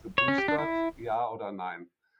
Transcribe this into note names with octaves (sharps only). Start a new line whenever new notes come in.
C#5
C#4
G4
D4
E4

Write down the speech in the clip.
geboostert, ja oder nein?